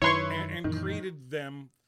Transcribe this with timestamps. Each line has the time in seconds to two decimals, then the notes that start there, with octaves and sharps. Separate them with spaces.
0.02 F#2 D#3 E4 B4 C#5 C6 C#6
0.64 F#2 A#2 D#3 E3